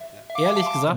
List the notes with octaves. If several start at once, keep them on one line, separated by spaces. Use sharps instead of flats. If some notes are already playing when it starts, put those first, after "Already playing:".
Already playing: E5
E5
F5 D6
E5 G#5
F5 A5
A5 C6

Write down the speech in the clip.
Ja, ja. Ehrlich gesagt.